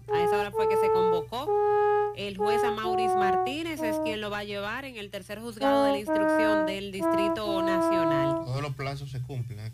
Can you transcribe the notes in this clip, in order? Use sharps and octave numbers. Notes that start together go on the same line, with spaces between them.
G#4
A4
G#4
G#4
F#4
D#4
C#4
D#4
E4
E4